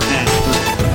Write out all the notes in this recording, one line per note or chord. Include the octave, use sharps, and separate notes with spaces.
G4 A4